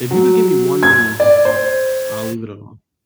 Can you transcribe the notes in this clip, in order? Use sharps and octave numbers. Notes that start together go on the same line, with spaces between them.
F#3
G#6
D5
C5